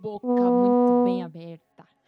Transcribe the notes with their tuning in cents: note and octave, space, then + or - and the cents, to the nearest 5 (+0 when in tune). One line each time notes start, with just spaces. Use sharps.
B3 -15